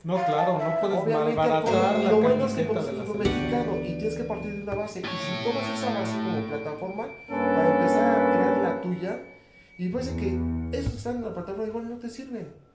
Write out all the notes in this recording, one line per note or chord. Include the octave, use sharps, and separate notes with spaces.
F5
A5
E5
G#2 A3 F#4 C5
D2 E3 B3 D4 F#4 G4 F#5
A2 C#5
G2 A#3 C#4 A4 B4
E2